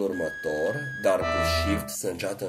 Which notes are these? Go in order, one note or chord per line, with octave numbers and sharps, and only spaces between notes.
G#6
E2 D5 E5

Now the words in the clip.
următor, dar cu Shift săgeată